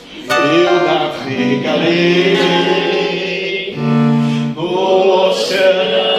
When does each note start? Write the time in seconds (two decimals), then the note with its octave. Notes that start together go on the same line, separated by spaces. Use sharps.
0.30 D5 D#5 F#5 A5
0.67 F4 G5
1.32 G3 B3
1.67 F3 C#4
2.34 G#3 C4
3.75 D3 A#3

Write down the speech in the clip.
Eu navegarei no oceano.